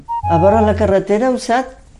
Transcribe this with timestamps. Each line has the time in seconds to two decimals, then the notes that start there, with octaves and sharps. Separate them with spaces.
0.09 A#5
0.23 F#2 G#5
0.53 F2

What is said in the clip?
A vora la carretera, ho sap,